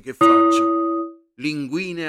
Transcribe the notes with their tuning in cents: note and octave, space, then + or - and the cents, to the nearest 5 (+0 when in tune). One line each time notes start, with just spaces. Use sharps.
E4 +10 C#5 +30 D#6 +0